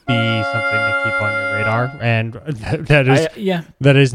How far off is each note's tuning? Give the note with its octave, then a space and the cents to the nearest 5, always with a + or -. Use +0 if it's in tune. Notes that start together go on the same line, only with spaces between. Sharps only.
C#4 +0 F5 +0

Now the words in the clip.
be something to keep on your radar, and that, that is I, yeah that is